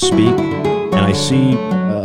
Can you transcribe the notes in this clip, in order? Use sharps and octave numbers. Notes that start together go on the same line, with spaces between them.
F#4
F#3 E4
F#4
D3
E4
D3
G#4
A3
F#3 C#5
D3
D3
A3
F#3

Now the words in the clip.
speak, and I see a,